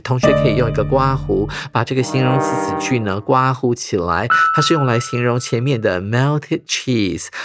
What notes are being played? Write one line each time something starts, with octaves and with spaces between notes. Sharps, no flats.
F1 D3 A3 D5 D#5
G2 D#3
E6 F#6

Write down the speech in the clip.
同学可以用一个刮胡把这个形容词子句呢刮胡起来，它是用来形容前面的 melted cheese。